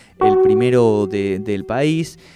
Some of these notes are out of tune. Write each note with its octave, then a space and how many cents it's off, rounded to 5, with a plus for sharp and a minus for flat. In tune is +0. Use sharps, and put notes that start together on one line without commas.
F#4 +35